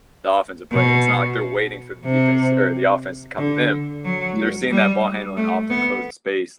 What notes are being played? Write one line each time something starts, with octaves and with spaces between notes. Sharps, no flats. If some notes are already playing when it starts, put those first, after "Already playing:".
B2
C3
D3
F#3
G3
A3
B3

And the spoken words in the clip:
the offensive player. It's not like they're waiting for the defense or the offense to come to them. Yeah. They're seeing that ball handling often closing space.